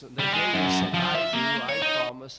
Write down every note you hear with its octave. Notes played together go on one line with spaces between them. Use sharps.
G3
G#3
F#2
F3
E5
A#3
C#5
D#4